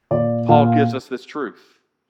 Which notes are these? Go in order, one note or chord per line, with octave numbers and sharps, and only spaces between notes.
A#2 D5
A#2 F5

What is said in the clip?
Paul gives us this truth.